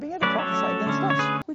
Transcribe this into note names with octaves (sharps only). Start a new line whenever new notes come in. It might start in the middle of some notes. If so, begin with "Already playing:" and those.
F#3 A3 C#4 B4 D5
A4 C#5
D3 A3 C#4
C#5
G#4 B4